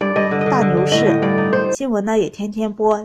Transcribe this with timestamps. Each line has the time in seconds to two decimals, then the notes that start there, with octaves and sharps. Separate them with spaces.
0.01 G2 D5
0.16 G2 D#5
0.31 D3
0.41 D#5
0.46 D3
0.61 D3
0.77 D3
0.92 A2 D#5
1.07 A2
1.22 G2 D5
1.38 D#4
1.53 C5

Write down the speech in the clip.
大牛市新闻呢也天天播。